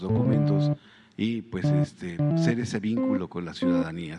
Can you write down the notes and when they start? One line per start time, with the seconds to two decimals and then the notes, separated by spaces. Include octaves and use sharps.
0.09 A2
0.17 B2
0.25 C3
0.33 D3
1.64 D3
2.19 D3
2.31 E3
2.97 C4
3.62 C4